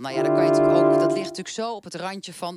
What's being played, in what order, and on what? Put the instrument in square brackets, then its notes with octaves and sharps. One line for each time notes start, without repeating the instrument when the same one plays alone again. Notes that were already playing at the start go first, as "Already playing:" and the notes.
[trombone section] D3 E4 F4 G4